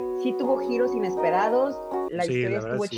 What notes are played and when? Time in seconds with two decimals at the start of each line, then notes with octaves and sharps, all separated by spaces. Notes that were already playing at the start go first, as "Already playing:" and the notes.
Already playing: B3 F#4 C#5
0.43 F#3 C#4 G#4
1.17 D#4 A#4 D#5
1.91 C#4 F#4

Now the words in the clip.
sí tuvo giros inesperados, la Sí, historia la verdad, estuvo sí.